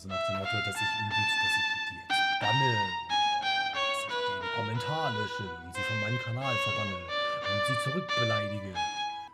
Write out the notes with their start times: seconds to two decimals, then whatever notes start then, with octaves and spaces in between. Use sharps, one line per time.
0.11 E5
0.44 F5
0.77 A5
1.11 A5
2.10 G5
2.43 A#5
3.10 G#5
3.43 G5
3.76 C#5
4.10 B4
4.43 A#4
4.76 B4
5.75 C5
6.43 C#5
7.09 D5
7.42 D5
8.09 D5
8.76 G#5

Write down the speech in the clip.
So nach dem Motto, dass ich übelst, dass ich die jetzt banne oder dass ich den Kommentar lösche und sie von meinem Kanal verbanne und sie zurückbeleidige.